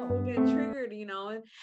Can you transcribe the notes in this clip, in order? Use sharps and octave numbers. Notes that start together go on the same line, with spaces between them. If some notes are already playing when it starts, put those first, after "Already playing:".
Already playing: B3
G2
A3 C4